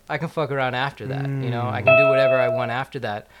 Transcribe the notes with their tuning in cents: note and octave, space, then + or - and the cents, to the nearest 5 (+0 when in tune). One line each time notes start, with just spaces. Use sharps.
E5 -10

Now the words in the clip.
I can fuck around after that. You know, I can mm. do whatever I want after that.